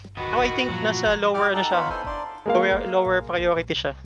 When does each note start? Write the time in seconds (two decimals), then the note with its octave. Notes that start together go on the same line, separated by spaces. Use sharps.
0.17 D1 D#3 B3 F#4
0.69 G2 A#2 F3 F#3
1.34 E4 G4 D5 G5 D6 F6
1.54 D#4 G#4 A4 F#5 A5 A#5
1.72 B3 D#4 F4 C#5 B5
1.90 D#4 E4 A4 C5 G#5 C6
2.06 D4 D5 C6
2.46 G#3 A#3 F5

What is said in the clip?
Ako I think nasa lower ano siya, lower, lower priority siya.